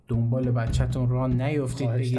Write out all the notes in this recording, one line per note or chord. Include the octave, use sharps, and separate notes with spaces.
A#3
C4
E1 C2
E1
C3 F#3
C#3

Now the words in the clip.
دنبال بچهتون را نیفتید بگید.